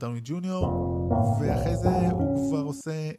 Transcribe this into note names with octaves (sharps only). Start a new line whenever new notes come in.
F1 F2 A#2
G1 A2 A#3
D1 B1
A#1 F2 G#2 F#3
C#4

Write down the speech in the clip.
דאוני ג'וניור ואחרי זה הוא כבר עושה